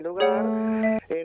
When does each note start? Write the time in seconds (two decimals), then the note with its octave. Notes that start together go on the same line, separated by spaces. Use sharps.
0.20 A3 G#4 C#5 F#5
0.83 E5